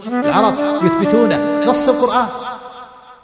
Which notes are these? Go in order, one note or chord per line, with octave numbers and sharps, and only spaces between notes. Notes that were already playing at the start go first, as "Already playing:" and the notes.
A3
B3
D4
C4
D4
E4
D4